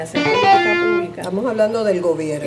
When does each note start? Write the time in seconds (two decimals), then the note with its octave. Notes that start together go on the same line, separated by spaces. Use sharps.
0.16 D4
0.25 A4
0.35 B4
0.44 G4
0.53 F4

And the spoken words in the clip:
hacer política pública. Estamos hablando del gobierno.